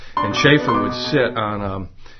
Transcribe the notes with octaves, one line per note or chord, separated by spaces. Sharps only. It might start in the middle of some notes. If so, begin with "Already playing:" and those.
D4 C6
B2
D6
D4
B3
C6
B2 D6
B2
B2
B2